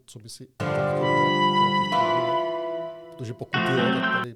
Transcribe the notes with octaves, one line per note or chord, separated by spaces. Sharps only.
G2 D3 F3
B5
E3 F4
F3 A3 F#4
F#3 A3 C4
G5 C6 E6 G6